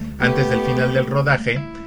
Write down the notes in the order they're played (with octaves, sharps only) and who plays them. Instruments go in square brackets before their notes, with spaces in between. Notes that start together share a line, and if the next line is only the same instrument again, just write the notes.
[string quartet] A3 B3 G4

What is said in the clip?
antes del final del rodaje,